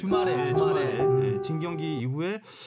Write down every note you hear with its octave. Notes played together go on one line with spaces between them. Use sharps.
F#4
G4
G4